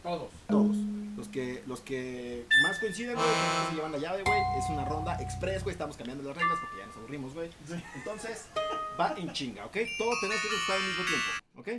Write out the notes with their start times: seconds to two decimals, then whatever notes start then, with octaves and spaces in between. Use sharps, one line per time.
0.49 G#3 G#4
2.51 A6
3.14 D#3 E3 C4
4.26 B1 F#2 G3 F#5 C6
6.39 D6 A6 C7 F7
8.56 G#4 D#5
9.85 D7 F7
10.12 C#6 D#6 D#7 E7
10.29 C#6 F#6 A6 A#6 C#7
10.49 D6 F6 A6 A#6 F#7 G7
10.69 E6 F6 G6 C7 D7 D#7
11.07 F#6 G#6 B6 C#7 E7 F7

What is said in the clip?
Todos. Todos. Los que, los que más coinciden, güey, son los que se llevan la llave, güey. Es una ronda express, güey. Estamos cambiando las reglas porque ya nos aburrimos, güey. Sí. Entonces, va en chinga, ¿ok? Todos tenemos que contestar al mismo tiempo, ¿ok?